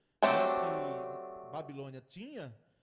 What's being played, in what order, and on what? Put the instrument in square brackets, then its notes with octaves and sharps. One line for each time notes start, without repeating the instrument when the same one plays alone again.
[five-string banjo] F#3 A3 C4 D4 G4